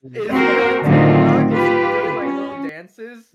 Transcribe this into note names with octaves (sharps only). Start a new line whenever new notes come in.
C4 F#4 A#4 C5
A2 D3 D#3 F#3 C4 F4
F4 G4 B4
C#4